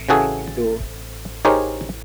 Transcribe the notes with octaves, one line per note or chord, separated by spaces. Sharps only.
C#3 E3 F#4 G#4 A4
D#4 G4 G#4 A#4 C5 C#5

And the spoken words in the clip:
gitu.